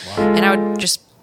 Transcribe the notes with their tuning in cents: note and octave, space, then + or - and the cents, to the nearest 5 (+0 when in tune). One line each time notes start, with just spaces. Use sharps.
G#3 +0 F4 +0 A4 +0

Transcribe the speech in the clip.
Wow. And I would just